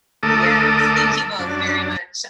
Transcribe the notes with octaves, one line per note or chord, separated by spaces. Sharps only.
D2 A3 A4 A#4 D6 D#6
F#2 D4